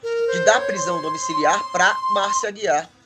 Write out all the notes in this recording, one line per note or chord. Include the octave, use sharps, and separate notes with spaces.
A#4
C5
C#5
C6
C6